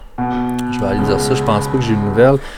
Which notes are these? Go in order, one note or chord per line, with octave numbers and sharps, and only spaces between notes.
B2
C#2 C#3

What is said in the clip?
Je vais aller dire ça. Je pense pas que j'ai une nouvelle.